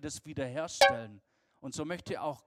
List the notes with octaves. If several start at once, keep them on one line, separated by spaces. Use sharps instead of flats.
C#5 G5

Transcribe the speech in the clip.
das wiederherstellen. Und so möchte auch